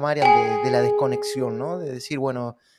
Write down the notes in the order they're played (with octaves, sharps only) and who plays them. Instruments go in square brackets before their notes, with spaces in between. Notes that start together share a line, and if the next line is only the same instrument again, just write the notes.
[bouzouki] G#4 [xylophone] G5 G#5